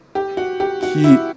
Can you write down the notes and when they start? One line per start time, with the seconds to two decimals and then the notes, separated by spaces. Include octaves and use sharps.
0.15 G4
0.37 F#4
0.60 G4
0.83 F#4
1.04 E4